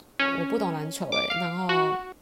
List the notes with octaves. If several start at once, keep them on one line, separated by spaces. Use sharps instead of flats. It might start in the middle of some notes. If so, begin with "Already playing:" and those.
C#4
D6
F5
F#4